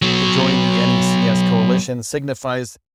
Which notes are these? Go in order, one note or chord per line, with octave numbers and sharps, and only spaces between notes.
B2 F#3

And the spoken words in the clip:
to join the NACS coalition signifies